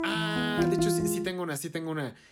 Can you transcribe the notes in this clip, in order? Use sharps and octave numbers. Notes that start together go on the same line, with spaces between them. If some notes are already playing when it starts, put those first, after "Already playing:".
Already playing: E4
E3
B3
E3 F4
E3 F4
G#3 F4